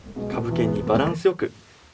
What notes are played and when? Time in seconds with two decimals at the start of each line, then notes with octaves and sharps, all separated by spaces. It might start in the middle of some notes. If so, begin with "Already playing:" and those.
0.16 B2 G#3
0.32 B2
0.49 E2 E3
0.66 B3
0.81 E2